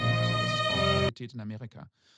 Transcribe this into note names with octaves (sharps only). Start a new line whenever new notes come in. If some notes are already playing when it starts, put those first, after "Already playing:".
Already playing: A#1 A#2 F3 D#5
F2 C3 G3